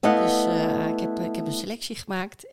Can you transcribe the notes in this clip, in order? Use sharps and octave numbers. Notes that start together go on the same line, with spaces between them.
A3 B3 E4 D#5 F5 F#5